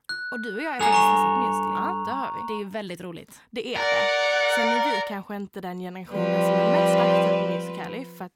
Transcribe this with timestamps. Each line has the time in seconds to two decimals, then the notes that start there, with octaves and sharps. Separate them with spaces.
0.09 F#6
0.80 G2 A4 G#5 A#5 F7
0.93 A#5 C#6 F7
3.76 A#4 D5 F#5
6.12 F3 G3 C4 B4